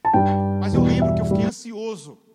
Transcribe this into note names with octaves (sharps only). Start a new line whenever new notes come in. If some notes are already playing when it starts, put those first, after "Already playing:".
A5
G2 G3 G5
E2 B2 G3
E5
A2 G3